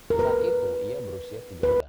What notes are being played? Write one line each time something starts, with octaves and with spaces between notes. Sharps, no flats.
A#4
B4
B4